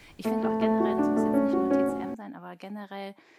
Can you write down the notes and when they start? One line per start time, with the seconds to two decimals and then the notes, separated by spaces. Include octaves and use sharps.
0.25 A3
0.43 A3
0.61 A3
0.80 F#4
0.98 D4
1.16 A3
1.34 C#4
1.53 F#4
1.70 C#4
1.89 C#4